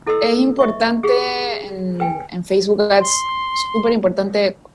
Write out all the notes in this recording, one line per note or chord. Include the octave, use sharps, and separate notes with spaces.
E4 A4 B4 D#5 C6 E6
D#5 E5 C#6
G4 G#4
B4 G5 G#5
C6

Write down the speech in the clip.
es importante en, Facebook Ads súper importante